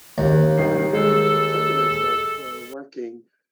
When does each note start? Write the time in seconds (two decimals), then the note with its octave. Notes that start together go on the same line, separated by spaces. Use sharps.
0.18 D#2
0.58 D#3 C7
0.93 G#3 A4